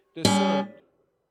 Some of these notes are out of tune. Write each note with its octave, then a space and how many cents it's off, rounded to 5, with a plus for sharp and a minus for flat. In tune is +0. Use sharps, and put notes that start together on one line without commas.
G3 +0 C#4 +30 G#4 -25